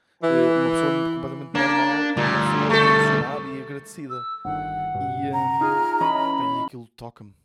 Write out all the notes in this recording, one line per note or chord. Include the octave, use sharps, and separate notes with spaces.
E3
A#3 D4
D2 A#2 G3
A3 A4
E6
G1 D#3 F#5
G2 B2
A#5
D#4 F4 G#4 F6
E3 C#4 D#5 B5